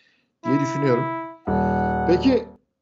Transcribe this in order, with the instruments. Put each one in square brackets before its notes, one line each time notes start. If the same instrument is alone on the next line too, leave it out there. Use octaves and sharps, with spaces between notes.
[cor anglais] E4
[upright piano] D#1 [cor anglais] F#5